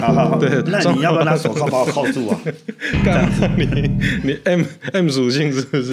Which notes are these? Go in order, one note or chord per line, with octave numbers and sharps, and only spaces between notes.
D#3 E3 F#3 A#3 C4 G4
D#1 C2 D3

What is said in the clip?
好好好。对，那你要不要拿手铐把我铐住啊？这样子，你 你 M M 属性是不是？